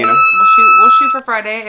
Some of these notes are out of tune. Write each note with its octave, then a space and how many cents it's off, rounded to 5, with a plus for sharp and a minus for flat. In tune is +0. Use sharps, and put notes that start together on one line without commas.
E6 -15